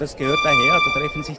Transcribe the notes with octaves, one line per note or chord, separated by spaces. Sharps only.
D6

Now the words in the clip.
das gehört daher. Da treffen sich